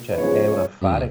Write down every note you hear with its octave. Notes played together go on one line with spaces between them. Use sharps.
B4
C#3 F3 G#3 C#5
C#5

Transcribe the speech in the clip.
Cioè è un affare